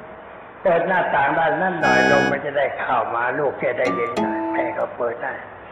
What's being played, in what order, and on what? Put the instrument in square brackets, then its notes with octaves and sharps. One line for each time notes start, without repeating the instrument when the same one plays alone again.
[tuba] C2 [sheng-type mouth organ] F#5 G#5
[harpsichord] F#3 C#4 [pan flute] D6
[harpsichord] G#3 A3 G#4 [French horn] E4 [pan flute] A5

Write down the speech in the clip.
เปิดหน้าต่างด้านนั่นหน่อยลมมันจะได้เข้ามาลูกจะได้เย็นหน่อยแม่ก็เปิดได้